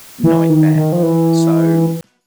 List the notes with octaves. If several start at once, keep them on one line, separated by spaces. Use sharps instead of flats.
E3
D#3
D#3
F3
E3